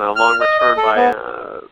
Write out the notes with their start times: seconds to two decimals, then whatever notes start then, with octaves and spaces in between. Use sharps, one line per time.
0.16 F6
0.40 D#5
0.59 D#5
0.77 A4
0.96 B3